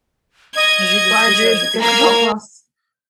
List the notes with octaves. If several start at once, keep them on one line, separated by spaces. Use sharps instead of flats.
D#5 G#6
A#3 F5 A#5 G#6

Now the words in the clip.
Jude, est-ce que tu veux ajouter qu'est-ce quelque chose?